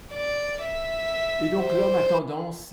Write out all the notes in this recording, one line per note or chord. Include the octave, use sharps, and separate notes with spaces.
D5
E5
C5